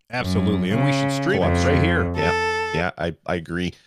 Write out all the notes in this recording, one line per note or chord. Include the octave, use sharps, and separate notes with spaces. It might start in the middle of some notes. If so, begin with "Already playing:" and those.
F#2
C#3
F2
A4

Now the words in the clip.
Absolutely, and we should stream Co-op it right here. Yeah. Yeah, I, I agree.